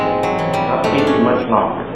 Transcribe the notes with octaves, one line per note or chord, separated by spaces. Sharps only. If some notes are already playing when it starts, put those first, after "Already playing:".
Already playing: G#2 E3 G#3 C4
F#3
E3
G3
G#2 A3
D4
C#4